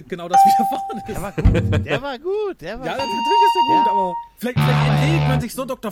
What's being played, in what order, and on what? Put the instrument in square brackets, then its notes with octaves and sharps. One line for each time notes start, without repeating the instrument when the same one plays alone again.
[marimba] G5
[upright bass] F#2 A2
[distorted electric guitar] A#5
D2